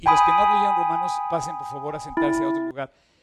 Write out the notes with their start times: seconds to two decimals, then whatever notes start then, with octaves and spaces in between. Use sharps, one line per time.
0.06 G5 G#5 B5 D#6
2.17 E4